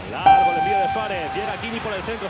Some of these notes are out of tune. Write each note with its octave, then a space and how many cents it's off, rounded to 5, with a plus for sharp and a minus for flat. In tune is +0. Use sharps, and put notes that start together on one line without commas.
G5 -10